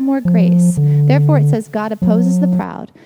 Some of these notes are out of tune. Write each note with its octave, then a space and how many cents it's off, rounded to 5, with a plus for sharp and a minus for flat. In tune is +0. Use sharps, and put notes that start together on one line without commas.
F3 +10
D3 -10
F#3 -40